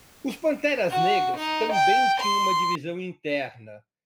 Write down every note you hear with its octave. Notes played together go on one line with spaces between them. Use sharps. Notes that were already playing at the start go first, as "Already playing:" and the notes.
F#4
D#4
G5
C6